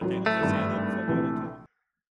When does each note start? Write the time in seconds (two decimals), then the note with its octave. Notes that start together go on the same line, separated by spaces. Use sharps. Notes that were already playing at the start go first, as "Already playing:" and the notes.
0.01 A1 F#3
0.26 A3
0.41 G#1 G2
1.07 A#1 C3 E3